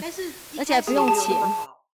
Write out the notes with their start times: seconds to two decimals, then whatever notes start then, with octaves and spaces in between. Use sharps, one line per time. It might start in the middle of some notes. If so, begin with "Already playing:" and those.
0.87 G#4
0.98 A5
1.08 A5